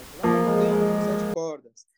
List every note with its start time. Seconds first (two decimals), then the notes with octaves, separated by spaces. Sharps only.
0.23 F3 A#3
0.47 G#3
0.72 G#3